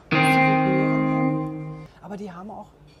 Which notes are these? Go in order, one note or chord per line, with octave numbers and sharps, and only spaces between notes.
D#3 C4